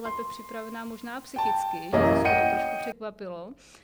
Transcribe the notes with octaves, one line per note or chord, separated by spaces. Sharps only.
C6
G5 A5
A1 F#2 A#3 C#4 E4 D#5
D#5 F#5 G5 G6 C#7 D#7